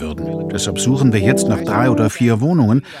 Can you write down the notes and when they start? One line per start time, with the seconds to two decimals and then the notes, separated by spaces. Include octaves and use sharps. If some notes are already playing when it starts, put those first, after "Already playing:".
0.16 G2 D3 E3
0.68 G3
1.20 F2 E3 G3
1.73 D4